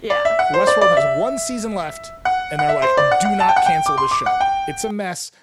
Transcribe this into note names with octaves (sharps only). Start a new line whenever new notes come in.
D5
E5
F#5
C5
D5
D5
E5
F#5
F#5
E5
C5
D5
F#5
F#5
A5
G5
F#5
G5
D6
C6
D6
F#5
G5